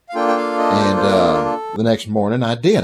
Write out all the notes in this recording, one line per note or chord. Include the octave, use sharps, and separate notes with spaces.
F5
A#3 D4 F4 A4 G5
G5
F5
D#5
C5
C5
A#4
A#4
A4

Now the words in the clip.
And, uh, the next morning I did.